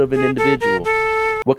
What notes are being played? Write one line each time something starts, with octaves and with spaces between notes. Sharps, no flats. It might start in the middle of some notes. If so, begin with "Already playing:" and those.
G#4
A4
A#4
A4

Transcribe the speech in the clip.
of an individual. What